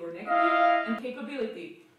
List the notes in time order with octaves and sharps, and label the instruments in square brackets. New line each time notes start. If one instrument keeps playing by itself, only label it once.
[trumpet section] E4 D#5 F5